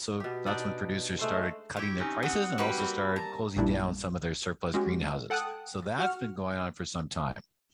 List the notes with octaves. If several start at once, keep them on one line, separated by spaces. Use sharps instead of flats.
B2 G4
B2 D4 D#4 D5
G#3 A3 C5
E4 G4 C#5
C4 C#4 D#4
C4 F#5 D#6
G3 F#4 B4 G5
A#3 C4 B5
A5 A#5
A#1 G2 A#2 G3 D4 E4
G#3 C#4 F#4 G4
A4 F#5 G5 A5 D#6 F#6
F#4 F#5 F6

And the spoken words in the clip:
So that's when producers started cutting their prices and also started closing down some of their surplus greenhouses. So that's been going on for some time.